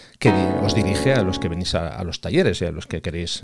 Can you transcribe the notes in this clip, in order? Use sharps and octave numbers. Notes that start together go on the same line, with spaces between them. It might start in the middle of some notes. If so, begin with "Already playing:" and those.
D2 B3 C#4 D#4 E5